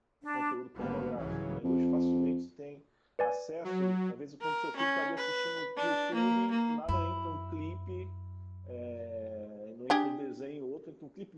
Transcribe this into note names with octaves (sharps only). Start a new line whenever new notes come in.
D4
G#1 D3 G3 A#3 B3
C2 G#2 C#3 E3 F#3 C#4
F2
B4 D5 G#5
F#3
A#4
C#4
B4
D4
A#3
A#3
F#2 E4
D4 G4 G#4